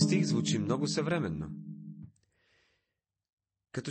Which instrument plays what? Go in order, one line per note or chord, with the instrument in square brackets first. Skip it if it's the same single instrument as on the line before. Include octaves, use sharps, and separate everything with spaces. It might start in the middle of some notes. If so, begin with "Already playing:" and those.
[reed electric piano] D#3 E3 G#3 D4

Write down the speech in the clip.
стих звучи много съвременно. Като